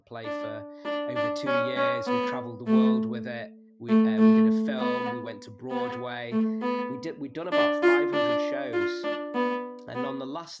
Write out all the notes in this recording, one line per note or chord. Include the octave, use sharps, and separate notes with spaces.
D4
D4
D4
C#4
C#4
B3
A3
A3
A3
B3
B3
A3
B3
D4
F4
D4
F4
D4
B3
B3